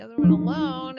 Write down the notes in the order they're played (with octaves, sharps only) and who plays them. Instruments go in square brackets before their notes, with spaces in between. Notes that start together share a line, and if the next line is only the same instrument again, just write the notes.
[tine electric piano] D4
F3
D#4